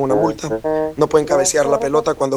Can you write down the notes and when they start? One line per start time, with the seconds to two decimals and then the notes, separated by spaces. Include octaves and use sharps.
0.10 G#2
0.21 A2
0.50 A2
0.65 D#3
1.29 F3
1.36 F#3
1.65 A#3
1.73 A3
1.80 A#3
1.94 A#3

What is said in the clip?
una multa. No pueden cabecear la pelota cuando